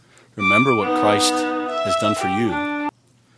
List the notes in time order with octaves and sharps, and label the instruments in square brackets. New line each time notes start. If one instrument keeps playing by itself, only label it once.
[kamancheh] D6
B3 D#4
E5
G4
D4